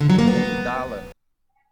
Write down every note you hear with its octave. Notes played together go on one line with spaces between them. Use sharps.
D3
F#3
A#3
B3